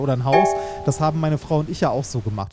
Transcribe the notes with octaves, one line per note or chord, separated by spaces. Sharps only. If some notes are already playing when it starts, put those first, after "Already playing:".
G4 D5 E5 G5 G#5